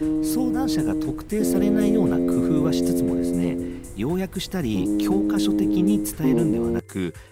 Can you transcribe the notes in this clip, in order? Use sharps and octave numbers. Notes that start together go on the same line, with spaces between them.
D#3
F2
F#2
G#2
C3
A#2
G#2
A#2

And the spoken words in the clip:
相談者が特定されないような工夫はしつつもですね要約したり教科書的に伝えるんではなく